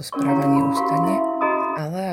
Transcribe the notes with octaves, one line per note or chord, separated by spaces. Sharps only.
C#4 A#4 D5 C#6
E4 G4 C#5 F5 A#5
B5
F#4 G4 A#4 F5 C#6
E4 E5
F#4 G#4 D#5 A#5 B5 D#6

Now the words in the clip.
správanie ustane ale